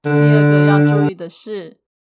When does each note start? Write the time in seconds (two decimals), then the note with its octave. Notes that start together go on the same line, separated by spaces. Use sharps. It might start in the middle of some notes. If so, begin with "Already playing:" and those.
0.06 D3